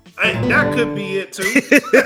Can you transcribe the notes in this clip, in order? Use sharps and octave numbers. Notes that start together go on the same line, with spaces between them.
F#3
A#2
B3
G3
D3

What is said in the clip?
hey, that could be it too.